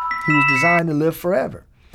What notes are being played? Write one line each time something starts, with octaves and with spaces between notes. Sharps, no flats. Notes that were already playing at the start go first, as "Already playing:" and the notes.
Already playing: B5 E6
B6
B5 E6 E7
B6
C#7